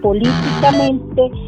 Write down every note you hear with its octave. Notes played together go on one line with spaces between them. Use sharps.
E2
D#2
C#3
E5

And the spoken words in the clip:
políticamente